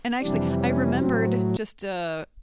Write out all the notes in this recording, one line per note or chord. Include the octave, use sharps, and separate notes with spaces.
F2 C3 E3 G3 D4
C#4
A2 F#3 C4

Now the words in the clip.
And actually, I remembered just uh,